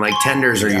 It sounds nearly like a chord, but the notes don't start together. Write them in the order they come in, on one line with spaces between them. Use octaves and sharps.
G#5 C6 C#6 G#6 A5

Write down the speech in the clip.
Like tenders are Yeah.